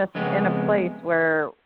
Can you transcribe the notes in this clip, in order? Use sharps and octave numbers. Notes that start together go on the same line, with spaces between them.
F2 C#3 G#3 B3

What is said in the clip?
a in a place where